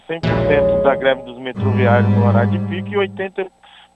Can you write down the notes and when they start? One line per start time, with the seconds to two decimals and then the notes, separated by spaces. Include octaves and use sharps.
0.23 A#1 D#2 A#2 C#3 E3 F#3 G#3
1.55 G#2 G3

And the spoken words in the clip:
100% da greve dos metroviários no horário de pico e 80%